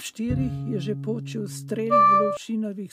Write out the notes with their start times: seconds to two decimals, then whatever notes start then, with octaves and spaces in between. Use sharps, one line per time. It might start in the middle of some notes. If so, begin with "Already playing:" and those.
0.30 C#3
1.91 D5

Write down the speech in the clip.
štirih je že počil strelj v lovšinovih